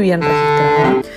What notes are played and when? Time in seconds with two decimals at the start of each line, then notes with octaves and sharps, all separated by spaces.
0.21 D3
0.83 C3